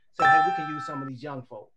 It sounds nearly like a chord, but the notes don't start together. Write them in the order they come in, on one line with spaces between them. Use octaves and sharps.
E6 G5 A6